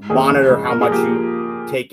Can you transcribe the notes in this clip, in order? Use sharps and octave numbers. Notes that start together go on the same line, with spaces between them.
D#3 A#3 C#4 G#4
F2
C#3 G#3
A#2 A#4
G#4
F3 A#3 G4